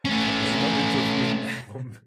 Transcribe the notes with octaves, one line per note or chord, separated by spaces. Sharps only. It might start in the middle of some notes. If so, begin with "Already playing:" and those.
A3 C#4